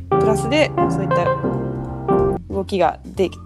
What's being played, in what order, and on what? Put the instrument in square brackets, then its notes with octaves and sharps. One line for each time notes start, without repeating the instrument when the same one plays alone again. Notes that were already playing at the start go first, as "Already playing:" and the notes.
[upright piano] E2 C#3 G3 C#4 [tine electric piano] G4
[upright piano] E2 C#3 G3 C#4 [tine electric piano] F4
[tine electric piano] C5
C5
[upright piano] C2 C3 G3 A#3 F4
[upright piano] C2 C3 G3 A#3 F4 [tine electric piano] G4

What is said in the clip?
プラスでそういった動きがで